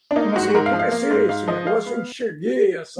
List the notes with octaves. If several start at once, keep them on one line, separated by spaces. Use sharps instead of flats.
D4
A#3 D#4
G#2 F#4
G#2 A#4
F5
F3
F5
A#3
G#2
G#2 F5
F3 D#5
G#3 F5
B3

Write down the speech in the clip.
Como assim? Eu comecei esse negócio, eu enxerguei essa.